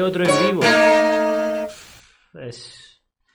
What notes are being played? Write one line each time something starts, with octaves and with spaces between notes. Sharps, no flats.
G#2 C#5
A3 A#3 D#4